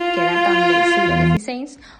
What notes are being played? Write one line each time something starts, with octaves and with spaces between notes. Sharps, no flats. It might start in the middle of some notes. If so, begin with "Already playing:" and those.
Already playing: F4
E2